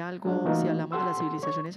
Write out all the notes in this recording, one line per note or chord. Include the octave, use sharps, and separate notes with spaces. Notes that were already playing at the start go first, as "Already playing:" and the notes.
F#3 G#3 D4
E3 A3 A#3 D#4 F4 F#4
G4 A4 F#5 C6 E6
C#5 C#6